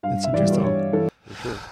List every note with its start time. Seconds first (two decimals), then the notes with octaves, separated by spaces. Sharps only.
0.03 G2 F5
0.24 E5
0.33 E3 G3 D5
0.64 G2 C#5
0.93 E3 A4